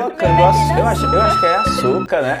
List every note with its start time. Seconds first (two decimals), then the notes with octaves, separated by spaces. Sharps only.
0.25 D2 A#2 D3 A5
0.96 E6
1.66 C2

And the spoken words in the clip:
colocando. Eu acho, eu acho que é açúcar, né?